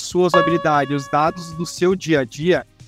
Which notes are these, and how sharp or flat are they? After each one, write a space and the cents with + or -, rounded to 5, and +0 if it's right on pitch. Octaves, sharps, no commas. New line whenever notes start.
C#5 +20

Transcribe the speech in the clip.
suas habilidades, os dados do seu dia a dia,